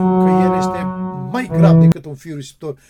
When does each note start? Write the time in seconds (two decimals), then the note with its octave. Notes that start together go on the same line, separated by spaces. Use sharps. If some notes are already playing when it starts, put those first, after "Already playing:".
Already playing: F#3
1.50 E3